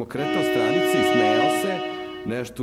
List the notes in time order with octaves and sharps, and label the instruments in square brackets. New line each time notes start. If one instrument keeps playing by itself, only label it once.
[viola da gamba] D#4 F#4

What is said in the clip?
okretao stranice i smejao se nešto